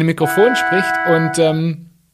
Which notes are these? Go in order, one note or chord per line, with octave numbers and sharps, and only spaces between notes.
E4 F#5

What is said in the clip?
dem Mikrofon spricht und ähm,